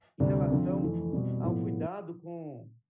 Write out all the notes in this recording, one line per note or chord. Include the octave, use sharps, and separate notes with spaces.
D2 C3 G3 D4
D3 F3 C4
F2 E3 A3 E4
B2 G3 C4
A2 F3 B3 E4